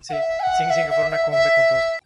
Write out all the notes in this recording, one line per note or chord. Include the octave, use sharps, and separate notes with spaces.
F#5
E5
G#5
F#5
E5
E5
E5
E5